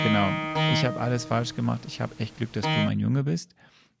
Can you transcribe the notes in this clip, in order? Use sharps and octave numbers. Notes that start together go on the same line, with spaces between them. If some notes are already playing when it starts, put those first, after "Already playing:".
Already playing: D#3
D#3
D#3